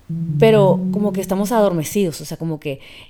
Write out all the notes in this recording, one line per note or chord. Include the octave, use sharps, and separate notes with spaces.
E3
D3
D3
F#3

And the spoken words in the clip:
pero como que estamos adormecidos, o sea, como que